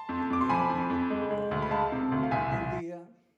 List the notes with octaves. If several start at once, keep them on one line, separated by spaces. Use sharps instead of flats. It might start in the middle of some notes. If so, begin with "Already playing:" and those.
Already playing: A5 C6
F2
F2 D6
C6
F3 G#5 B5
F2
F2
G#3
G#3
D2
B5
G#3 F5 A5
C3
D2
F5
C2 E5 G#5
C2